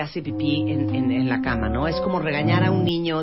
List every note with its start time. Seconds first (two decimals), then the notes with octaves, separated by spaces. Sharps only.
0.22 G#2
0.91 C4
1.45 C#2 F#3
1.88 C5
2.37 A2 D3 E3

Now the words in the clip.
hace pipí en, en, en la cama, ¿no? Es como regañar a un niño